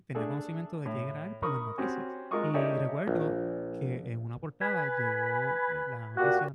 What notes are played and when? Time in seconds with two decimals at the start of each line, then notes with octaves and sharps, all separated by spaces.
0.15 A3 D4 G#4 A4
0.86 A2
1.42 A#4 B5 C#6 D#6
1.78 C4 C#4 F#4 G4
2.31 G#3 F4 A#4 D#5 C#6 D#6
2.54 D#4 E4 G4 A4 C#5 D5
3.08 A#1
4.61 B4 G#5 B5
6.17 A#2 A#3 F#4 G4 F#5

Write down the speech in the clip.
tenía conocimiento de quién era él por las noticias. Y recuerdo que en una portada llegó eh, la noticia